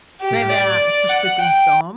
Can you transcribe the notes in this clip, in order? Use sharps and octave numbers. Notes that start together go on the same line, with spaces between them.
G4
D5
F#5
G5